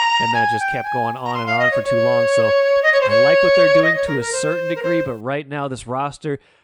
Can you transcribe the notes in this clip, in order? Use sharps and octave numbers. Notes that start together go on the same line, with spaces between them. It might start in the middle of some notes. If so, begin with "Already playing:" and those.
Already playing: A#5
G#5
G5
G#5
A#5
C6
F5
D#5
C#5
C#5
D#5
C#5
C5
C#5
D#5
C#5
A#4
A#4
C5
A#4
C5